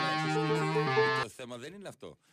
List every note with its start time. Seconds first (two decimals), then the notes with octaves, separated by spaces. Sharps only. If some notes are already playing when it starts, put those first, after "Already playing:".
Already playing: D#3
0.24 G4
0.35 A4
0.49 A4
0.61 G4
0.75 A4
0.86 C3 G4
0.96 A4